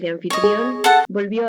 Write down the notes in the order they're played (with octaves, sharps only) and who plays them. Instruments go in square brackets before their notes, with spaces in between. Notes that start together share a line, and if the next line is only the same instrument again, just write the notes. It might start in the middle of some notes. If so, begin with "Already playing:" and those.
[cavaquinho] C#5 D#5
[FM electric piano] G#4
[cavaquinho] A4 F#5 A5